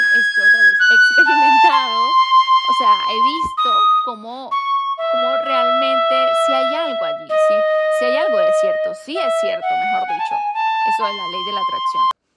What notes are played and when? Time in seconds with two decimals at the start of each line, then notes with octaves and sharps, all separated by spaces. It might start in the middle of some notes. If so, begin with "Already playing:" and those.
Already playing: G#6
0.79 F#6
1.26 A5
1.72 C6
3.58 D#6
4.51 C#6
4.98 E5
5.44 E5
7.29 D#5
9.14 E5
9.62 F#5
10.08 G#5
10.18 A5
10.29 G#5
10.54 A5
11.01 C6
11.93 C6